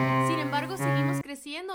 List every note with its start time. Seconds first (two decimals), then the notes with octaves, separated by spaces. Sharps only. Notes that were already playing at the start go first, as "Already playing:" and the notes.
Already playing: C3
0.79 C#3